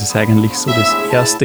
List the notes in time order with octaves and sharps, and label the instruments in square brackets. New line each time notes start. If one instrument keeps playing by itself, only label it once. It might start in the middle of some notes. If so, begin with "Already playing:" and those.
Already playing: [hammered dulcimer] D3
F3 B3
D3
F3 B3
[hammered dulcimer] A2 [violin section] E5
[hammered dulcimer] G#3 B3 E4
[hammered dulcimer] A2 [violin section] A5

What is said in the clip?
ist eigentlich so das Erste